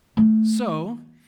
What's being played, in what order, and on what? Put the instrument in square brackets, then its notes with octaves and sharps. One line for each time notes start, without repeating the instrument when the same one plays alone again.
[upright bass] A3